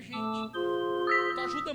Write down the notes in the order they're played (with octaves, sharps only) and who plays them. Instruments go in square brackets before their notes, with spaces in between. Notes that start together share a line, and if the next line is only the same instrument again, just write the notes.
[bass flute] A3 [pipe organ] A5 D6 E6
[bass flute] F4 [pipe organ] G#4 C5 C6
[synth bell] D#6 E6 B6